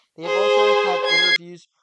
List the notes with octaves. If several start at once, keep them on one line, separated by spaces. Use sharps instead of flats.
G#4 C5
G#6 C7